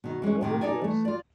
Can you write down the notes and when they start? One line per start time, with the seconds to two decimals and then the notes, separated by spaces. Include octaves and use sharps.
0.04 B2 D#3
0.22 E3 G#3 B3 C#4
0.41 A2 C3 D#3
0.61 D#4 A4 D5 G#5
0.82 E3 A3
1.05 F4 D5